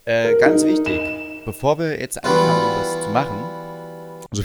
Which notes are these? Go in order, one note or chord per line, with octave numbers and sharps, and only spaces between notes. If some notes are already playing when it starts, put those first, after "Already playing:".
A#4
D#4
E7
E3 F#3 G3 B3 F4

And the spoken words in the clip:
äh, ganz wichtig, bevor wir jetzt anfangen, irgendwas zu machen, so